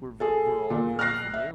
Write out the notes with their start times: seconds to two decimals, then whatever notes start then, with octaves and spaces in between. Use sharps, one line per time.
0.20 G#4 A4
0.70 A#2
0.99 F6 F#6 A#6 C7
1.34 E5